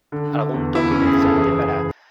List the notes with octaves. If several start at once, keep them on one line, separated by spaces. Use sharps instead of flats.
D3
D3
E2
E2 E4
F#1 C#4
G#4
F#1 A4
E3 G#4
E3